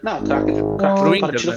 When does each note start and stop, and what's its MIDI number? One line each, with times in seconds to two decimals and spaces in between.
0.20 0.74 32
0.79 1.13 55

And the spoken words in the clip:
Não, craque, craque da Inter, partida né?